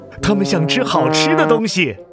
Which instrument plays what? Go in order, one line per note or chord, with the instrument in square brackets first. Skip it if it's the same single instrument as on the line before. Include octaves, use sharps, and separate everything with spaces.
[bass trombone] C#3
D#3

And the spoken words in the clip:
它们想吃好吃的东西。